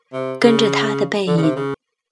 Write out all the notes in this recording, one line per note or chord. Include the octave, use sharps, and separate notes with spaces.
C3
C#3
D3
C#3
C3
C#3